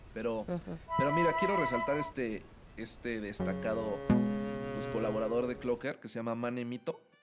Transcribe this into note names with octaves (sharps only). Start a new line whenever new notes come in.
E5 B5
F#2 C#3
B2 G#3 B3